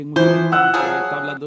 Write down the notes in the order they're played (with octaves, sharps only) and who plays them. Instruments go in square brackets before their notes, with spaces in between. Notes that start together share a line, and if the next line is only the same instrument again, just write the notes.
[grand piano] E3 F3 [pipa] C5
[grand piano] F#5 E6 F#6
[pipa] F3 F#3 G#4